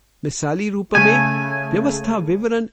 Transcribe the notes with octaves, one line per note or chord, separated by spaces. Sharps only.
C#3 A3 G#5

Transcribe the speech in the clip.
مثالی روپ میں ووسا وورن